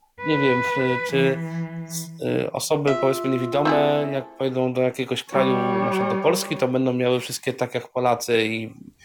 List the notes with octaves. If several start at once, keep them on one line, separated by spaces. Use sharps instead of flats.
B4
E3
F4 E5
A3 C4 E4 G#4
G3 C#5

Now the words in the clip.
nie wiem, czy y, osoby powiedzmy niewidome, jak pojedą do jakiegoś kraju, na przykład do Polski, to będą miały wszystkie tak jak Polacy i,